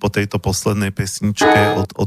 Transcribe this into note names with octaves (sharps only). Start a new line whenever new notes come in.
D#4 G#4 A4 F#5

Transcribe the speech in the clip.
po tejto poslednej pesničke o, o,